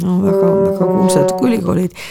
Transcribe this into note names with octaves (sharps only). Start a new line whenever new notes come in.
G3
F#3